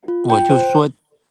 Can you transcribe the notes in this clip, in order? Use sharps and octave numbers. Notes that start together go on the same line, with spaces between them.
F4
G5
C5